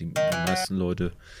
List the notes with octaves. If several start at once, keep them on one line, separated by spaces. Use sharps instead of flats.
D#3
E3
F#3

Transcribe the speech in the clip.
Die, die meisten Leute